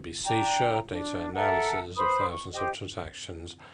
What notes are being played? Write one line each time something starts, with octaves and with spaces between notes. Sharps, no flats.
D4 G5 A#5
D4
A4 A#4 E5 F#5
B4 C5 B5 D#6
C#6
G4 C5 D#5 G5